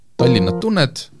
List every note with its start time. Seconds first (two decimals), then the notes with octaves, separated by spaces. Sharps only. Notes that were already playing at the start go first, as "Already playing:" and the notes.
0.19 F3 A#4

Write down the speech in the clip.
Tallinnat tunned,